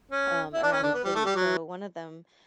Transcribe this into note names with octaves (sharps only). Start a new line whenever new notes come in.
C#4
E4
D4
C#4
D3 D4
B3
G3
A3
G3
F#3